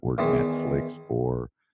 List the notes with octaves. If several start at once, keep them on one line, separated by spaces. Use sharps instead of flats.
E2 D#3 E3 G#3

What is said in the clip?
We're Netflix for